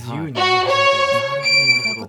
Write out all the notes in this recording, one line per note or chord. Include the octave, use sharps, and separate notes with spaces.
F#4
C#5
D7